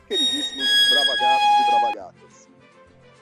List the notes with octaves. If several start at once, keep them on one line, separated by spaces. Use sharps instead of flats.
A#6
G#6
G#5